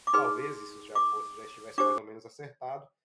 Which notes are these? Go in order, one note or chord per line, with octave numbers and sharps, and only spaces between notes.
D6
D#4 G#4 B4 C6
D6
D4 G4 C5 D6